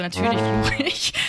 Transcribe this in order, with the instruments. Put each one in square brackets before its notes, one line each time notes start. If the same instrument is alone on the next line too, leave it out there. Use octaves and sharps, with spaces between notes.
[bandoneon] F#2
A#3
A2